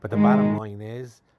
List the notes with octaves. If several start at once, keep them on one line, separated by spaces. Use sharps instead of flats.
G#2 D#3 G#3